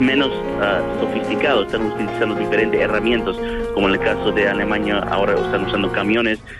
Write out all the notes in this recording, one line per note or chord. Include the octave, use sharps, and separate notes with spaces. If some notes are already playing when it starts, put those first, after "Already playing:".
Already playing: G#3
G#3
A#4
F3
C#4
A#2
A#2 C#4
G#3
C4
G#3
C#4
G#3
F#4
G#3 F4
A#2
G#4
A#2
F4
A#2
F3 G#4
G#3
A#2
A#2
A#3
A#3
A#3
C3
F2 A#4
F3
C5
A#3
A#4
F3
F3 F#4
A#2
F#4
F3
F#4
A#2
A#2
A#3